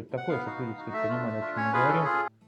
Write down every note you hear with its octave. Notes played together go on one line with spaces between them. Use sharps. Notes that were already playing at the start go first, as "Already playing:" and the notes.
F#5
B3 F5
D#4 F#4
B3
D#4 F#4
A3 E5
D4 F4
A3
D4 F4
C#4 C#5
F4 G#4 B4
C#4 A4
F4 G#4